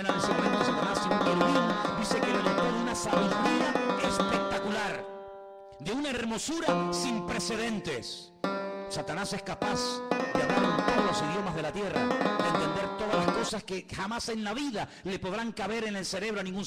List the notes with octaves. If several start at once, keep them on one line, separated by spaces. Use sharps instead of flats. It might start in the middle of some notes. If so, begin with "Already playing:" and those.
G3
G#3
B3
G#3
B3
G#3
B3
G#3
G3
G#3
G#3
G3
F3
F3
F3
G#3
G3
C4
B3
G#3
G3
F3
F3
G3
G#3
B3
C4
B3
G3
G3
G3
G3
F3
G3
B3
B3
C4
C4
B3
G3
G#3
G#3
B3
G#3
B3
C4
B3
G#3
G#3
G3
F3
G3